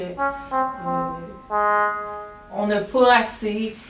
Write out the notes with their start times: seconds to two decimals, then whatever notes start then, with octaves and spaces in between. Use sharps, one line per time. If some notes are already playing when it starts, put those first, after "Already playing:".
0.18 C#4
0.52 C4
0.85 C4
1.52 G#3